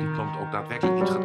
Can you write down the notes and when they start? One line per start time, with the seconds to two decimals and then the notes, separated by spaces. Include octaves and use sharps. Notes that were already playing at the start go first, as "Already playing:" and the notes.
Already playing: D#3
0.83 F#3
1.01 G3